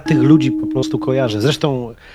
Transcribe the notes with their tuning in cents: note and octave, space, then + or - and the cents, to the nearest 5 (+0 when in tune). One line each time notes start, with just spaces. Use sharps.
D#4 +5